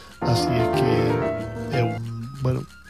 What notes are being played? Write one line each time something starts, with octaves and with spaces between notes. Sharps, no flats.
E2 F4
F4
D4
E4
A3 F4
D3 G4
A4
E2
A4
D4 A#4
A2 E5
A2
A#3
E3 F5